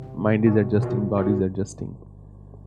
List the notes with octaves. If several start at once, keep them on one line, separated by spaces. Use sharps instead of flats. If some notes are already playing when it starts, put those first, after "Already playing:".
Already playing: C3
B2
A#2
B2
B2